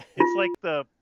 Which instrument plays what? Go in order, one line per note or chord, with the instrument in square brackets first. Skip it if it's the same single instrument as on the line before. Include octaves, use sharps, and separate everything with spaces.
[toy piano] F4